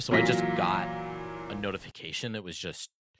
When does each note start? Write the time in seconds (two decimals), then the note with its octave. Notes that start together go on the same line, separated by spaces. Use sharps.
0.11 A#2 E3 F#3 F4 A#6 B6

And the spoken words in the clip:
So I just got a notification that was just